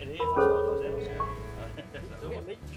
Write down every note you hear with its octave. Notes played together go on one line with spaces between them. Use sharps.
A#4 B5
C#4 G#4 A4 C5 C#5
C#6